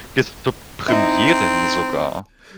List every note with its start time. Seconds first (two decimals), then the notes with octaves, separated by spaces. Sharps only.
0.88 C4 D#4 E4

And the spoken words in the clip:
Geht's zur Premiere sogar?